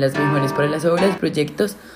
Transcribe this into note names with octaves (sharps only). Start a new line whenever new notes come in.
G#2 D#3 G3 A3
G#2 C4 E4 F#4 G5 A5